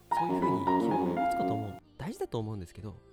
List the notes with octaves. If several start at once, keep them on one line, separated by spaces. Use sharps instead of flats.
A#5
G#5
F#2
F2 B5
F#2
F#2 A#5
A#2
G#2 G#5
F#2
F2
F5
F#2